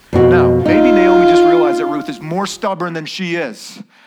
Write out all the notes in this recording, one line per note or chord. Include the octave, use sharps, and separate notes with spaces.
F2 B2 F#4
D#4 F4